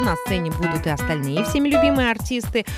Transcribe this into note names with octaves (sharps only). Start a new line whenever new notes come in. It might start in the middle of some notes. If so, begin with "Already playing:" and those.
Already playing: B4
B3
E3
B3
E3 D#5
B3 E5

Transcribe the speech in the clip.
На сцене будут и остальные всеми любимые артисты.